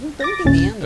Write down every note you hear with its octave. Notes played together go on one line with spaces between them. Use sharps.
D6 A6 A#6
G#1 D#2 A#2 C#4 A6